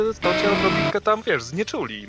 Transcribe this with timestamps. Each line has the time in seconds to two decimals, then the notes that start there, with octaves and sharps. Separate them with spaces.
0.24 F#3 D#4
0.39 F#3
0.54 F#2 E4
0.70 D3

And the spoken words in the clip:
to cię odrobinkę tam, wiesz, znieczuli.